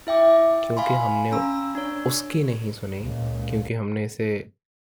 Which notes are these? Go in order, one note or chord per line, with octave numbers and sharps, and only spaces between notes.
E4 E5 G5 D6
F5 G#5 B5 C6
C#4 A#5 E6
D4 C#5
C#2 A#2